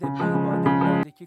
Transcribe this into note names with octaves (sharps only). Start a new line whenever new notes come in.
C#3
F3 G#3
C#3
F3 G#3
C#3
F3 G#3